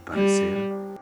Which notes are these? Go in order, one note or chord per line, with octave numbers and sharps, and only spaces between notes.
G3